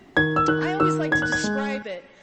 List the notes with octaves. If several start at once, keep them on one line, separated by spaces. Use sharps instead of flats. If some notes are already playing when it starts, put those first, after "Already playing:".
D#3 G#6
E6
D#3 F#6
D#3 E6
D#3 G#6
F#6
G#6
G#3